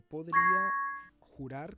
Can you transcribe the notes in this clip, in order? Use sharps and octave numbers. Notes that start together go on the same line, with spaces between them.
C#6 G#6 A#6 C7